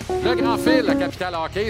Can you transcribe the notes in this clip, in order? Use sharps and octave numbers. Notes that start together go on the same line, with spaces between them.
F#4
F4
C#4
D#4
C#4
C#4